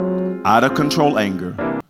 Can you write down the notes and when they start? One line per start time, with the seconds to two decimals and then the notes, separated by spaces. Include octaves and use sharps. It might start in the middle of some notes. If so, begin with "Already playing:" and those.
Already playing: F#3 G#3 C4 F4
0.69 G#3 C4 F4
1.58 C3 E3 G3 A#3 D4